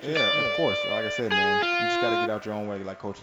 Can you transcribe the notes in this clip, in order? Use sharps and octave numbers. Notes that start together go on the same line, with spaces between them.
D5
G#4
F4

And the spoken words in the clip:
Just, Yeah, of course. Like I said, man, you just got to get out your own way, like Coach